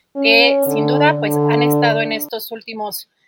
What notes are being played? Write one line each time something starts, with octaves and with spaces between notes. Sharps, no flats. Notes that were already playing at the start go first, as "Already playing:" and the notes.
C#4
D3
D3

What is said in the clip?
que sin duda pues han estado en estos últimos